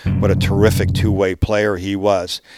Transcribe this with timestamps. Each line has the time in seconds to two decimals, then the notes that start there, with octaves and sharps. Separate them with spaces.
0.06 F1 F#2 A#2 D3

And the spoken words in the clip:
what a terrific two way player he was,